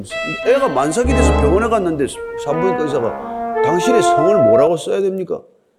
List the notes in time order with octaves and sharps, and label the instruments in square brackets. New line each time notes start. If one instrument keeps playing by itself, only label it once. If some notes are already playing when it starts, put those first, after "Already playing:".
[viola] E5
C4
[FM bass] D2 [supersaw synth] D3 G#3 C4 [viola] D#3 E5
[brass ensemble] A#4
B3
C#2
A#3
A4
F4
E5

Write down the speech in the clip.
애가 만삭이 돼서 병원에 갔는데 산부인과 의사가 당신의 성을 뭐라고 써야 됩니까?